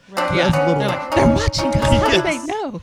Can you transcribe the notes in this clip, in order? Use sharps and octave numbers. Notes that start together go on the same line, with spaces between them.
C4 D4
B3 C#4
C4 D4
C#4 D#4
C#4 D#4
C#4 D#4
D4 E4